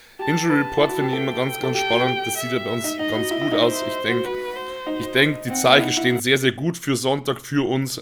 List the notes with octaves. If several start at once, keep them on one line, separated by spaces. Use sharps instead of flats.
G4 A5
B4 A5
E4
F#4
G4
A4 G5
A4
G4 G5
F#4
G4
E5
D#4
D#4 D#5
F#4
E4
E4
D#4
C5
F#4
F#4 B4
C5
D#4
C4 F#5
B3
E4
D#4
E4
F#4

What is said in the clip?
Injury Report finde ich immer ganz, ganz spannend. Das sieht ja bei uns ganz gut aus. Ich denke, ich denke, die Zeichen stehen sehr, sehr gut für Sonntag für uns.